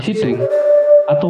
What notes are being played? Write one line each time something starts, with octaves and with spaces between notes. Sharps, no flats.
A4
G4
D#5
C#5
D5